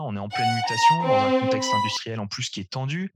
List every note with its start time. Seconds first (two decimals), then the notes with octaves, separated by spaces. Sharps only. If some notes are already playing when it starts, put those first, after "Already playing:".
0.33 F#5
0.67 A#5
1.03 C4
1.61 B5